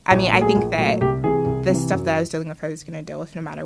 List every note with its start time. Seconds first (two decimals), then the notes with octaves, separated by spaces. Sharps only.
0.11 A#1 C#5
0.33 A#2 F#3 A3
0.41 G#4
0.56 A#1
0.78 A#2 F#3 A3
1.01 C2 G4
1.24 C3 E3 G#4
1.46 C2
1.69 C3 E3
1.92 F#2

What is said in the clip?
I mean, I think that the stuff that I was dealing with, I was going to deal with no matter